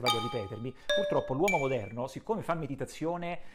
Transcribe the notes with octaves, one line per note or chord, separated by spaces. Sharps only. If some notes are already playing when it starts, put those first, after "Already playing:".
G#5 D#6 G7
D5
D7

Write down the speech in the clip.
vado a ripetermi, purtroppo l'uomo moderno, siccome fa meditazione